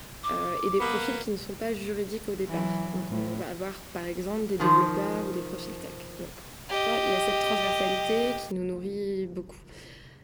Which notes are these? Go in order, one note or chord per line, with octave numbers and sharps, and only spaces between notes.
D6
A#3 B3
E3 F#3
A2
D#3 F3
G4 D#5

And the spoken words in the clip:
euh, et des profils qui ne sont pas juridiques au départ. Donc on va avoir par exemple des développeurs ou des profils tech. Donc il y a cette transversalité qui nous nourrit beaucoup.